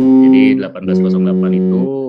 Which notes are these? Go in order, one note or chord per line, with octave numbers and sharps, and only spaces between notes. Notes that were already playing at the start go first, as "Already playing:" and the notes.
Already playing: C3
F#2